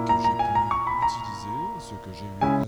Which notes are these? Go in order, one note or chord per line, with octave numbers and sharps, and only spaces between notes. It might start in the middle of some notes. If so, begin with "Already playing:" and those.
Already playing: A#2 A#3 E4
A#5
A#5
G#5
A#5
C#6
B5
A#5
C#3 G#3 C#4 E4 G#5